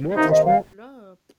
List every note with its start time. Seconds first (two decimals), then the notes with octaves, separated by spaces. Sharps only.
0.15 C3 D#3 A#3 D#4
0.30 D#5
0.46 F5